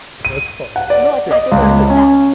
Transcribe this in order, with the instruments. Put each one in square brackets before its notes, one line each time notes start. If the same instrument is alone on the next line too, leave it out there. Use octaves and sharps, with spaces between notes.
[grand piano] D#7
F#5
D5
D#5
C#2
C#4